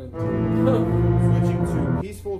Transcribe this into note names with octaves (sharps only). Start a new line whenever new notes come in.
A#1 A2 E3
C2 A#2 F3
F1 E2 B2